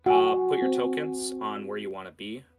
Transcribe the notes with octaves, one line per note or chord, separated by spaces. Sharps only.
F#4 F#5 G#5
C4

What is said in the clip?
Uh, put your tokens on where you want to be.